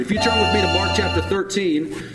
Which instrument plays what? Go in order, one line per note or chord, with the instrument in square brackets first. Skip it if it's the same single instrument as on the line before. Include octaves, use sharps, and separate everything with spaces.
[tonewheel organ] F2 [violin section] D5 A5 F6 [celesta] E5 F#5